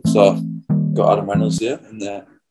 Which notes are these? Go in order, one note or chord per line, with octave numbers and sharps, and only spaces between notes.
E3 A3 C4
D#3 G3 A#3
E3 G3 C4